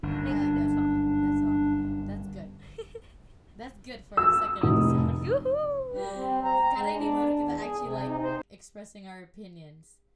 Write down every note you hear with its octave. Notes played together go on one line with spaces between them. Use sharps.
G1 F#2 D4
E6
F1 D#6
G3
C4
A#5
G#3
D4
E2
G#4
C3
D#4
C5